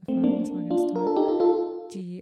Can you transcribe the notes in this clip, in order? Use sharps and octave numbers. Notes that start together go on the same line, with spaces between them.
A3 C4
A#3 D4
D4 F4
A#4
A4
D#4 G4
F4 A4
F4 A4